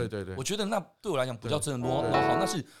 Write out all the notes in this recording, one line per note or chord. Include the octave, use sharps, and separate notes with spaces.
E2
A3 E4 F#4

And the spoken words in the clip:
对对对，我觉得那对我来讲不叫真的 know know how，那是